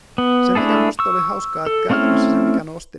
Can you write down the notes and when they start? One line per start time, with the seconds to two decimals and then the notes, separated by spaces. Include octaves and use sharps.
0.18 B3
0.55 A3 D4 E4 G#4 A4
0.99 C#6 E6
1.66 A4
1.90 A3 C4 C#4 E4 F6